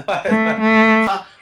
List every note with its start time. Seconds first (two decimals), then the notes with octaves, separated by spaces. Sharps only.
0.29 A3
0.60 A3